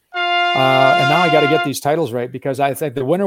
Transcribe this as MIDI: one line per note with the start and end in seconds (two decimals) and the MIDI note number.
0.15 1.66 65
0.15 1.66 77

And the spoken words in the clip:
Uh, and now I got to get these titles right because I think the winner